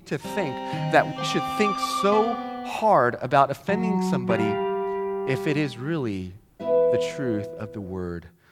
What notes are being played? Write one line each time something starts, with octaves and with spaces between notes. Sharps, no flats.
G3 C4 A#5
D#3 D#4
C5 G5 D6
B3
F#3
G3 G4 F5
E3 B3 E4 B4 E5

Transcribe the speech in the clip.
to think that we should think so hard about offending somebody if it is really the truth of the Word